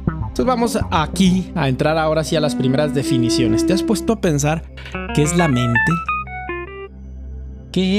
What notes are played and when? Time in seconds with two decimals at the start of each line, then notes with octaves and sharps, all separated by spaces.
0.07 D#3
0.20 G#2
0.32 D1
0.45 F3
0.65 C#4
0.80 F2
1.01 D2
1.13 F3
1.26 A#1
2.30 B3
3.03 E4
4.95 F#3
5.09 A#3
5.25 F3
5.39 C#5
5.53 E5
5.75 A5
5.91 E6
6.09 D#6
6.27 F#5
6.49 F4
6.67 G4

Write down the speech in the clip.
Entonces vamos aquí a entrar ahora sí a las primeras definiciones. ¿Te has puesto a pensar qué es la mente? ¿Qué